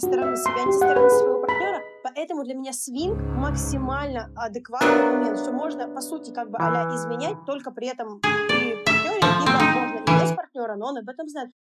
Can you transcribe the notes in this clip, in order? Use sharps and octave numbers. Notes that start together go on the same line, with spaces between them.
F#4
E5
C6
G4
F#5
B4
G#4
B5
D#5
C#2 G#2
C3 F#3 A#3 B3 D4
E3
G#4
D5
E5
F3
C4
D#4
E3